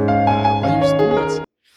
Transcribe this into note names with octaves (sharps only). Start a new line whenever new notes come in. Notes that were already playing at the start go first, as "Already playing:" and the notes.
Already playing: G#2 G#3 C#4
F5
G#5
G#5
D#3 C#4 F5
C#5
G#4
G#4
A#4